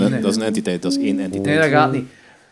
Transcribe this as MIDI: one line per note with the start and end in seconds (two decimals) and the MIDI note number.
0.11 0.60 57
0.84 1.26 61
1.32 1.58 43
1.70 1.97 48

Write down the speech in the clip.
een, dat is een entiteit, dat is één entiteit. Nee, dat gaat niet.